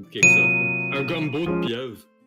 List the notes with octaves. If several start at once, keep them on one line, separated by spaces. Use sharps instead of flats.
C3 F#3 A#3 F4 D#7
F3 G#3 C#4 F4